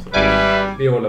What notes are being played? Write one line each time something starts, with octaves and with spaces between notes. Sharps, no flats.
G#1 G3 B4 E5 G#5 D6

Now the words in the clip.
så. Vi håller